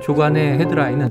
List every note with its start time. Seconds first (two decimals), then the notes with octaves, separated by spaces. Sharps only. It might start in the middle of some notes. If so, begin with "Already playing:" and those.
Already playing: C5
0.10 B3 D4
0.28 B2 B4
0.47 B3 D4
0.64 B2 C5
0.83 B3 D4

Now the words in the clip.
조간의 헤드라인은